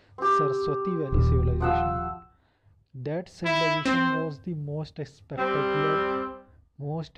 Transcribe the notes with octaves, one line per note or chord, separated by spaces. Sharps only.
C4 G4
D#1
F3 F#5 E6
E4
C4 C5
G3 C4